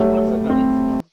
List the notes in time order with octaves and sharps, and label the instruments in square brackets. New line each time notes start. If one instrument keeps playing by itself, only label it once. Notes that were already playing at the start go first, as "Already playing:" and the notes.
Already playing: [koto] F#3 [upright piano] G3 A3
[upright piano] C4